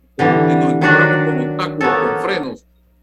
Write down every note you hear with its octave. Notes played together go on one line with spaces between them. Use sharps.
D3 E3 G3
D#3 F#3 D4 F#4 C#5 D5
A#3 B3 C#4 A4